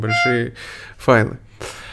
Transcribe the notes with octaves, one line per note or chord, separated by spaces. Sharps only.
F5